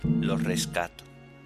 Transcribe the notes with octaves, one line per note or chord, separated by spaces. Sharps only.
D3 E3 A3 A#3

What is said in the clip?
los rescato.